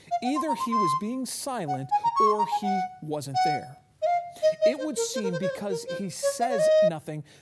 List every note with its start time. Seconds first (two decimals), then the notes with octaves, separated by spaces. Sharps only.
0.11 F5
0.24 F#5
0.35 C6
0.48 A#5
0.59 C6
0.71 C6
1.68 F#5
1.91 G#5
2.03 A#5
2.16 C#6
2.27 C6
2.38 A#5
2.51 G#5
2.63 F#5
3.34 F#5
4.02 D#5
4.06 F5
4.42 D#5
4.61 D#5
4.78 C5
4.96 A#4
5.14 C5
5.23 A#4
5.32 C5
5.42 C#5
5.50 C5
5.69 A#4
5.87 C5
6.22 C#5
6.40 F5
6.49 C#5
6.59 D#5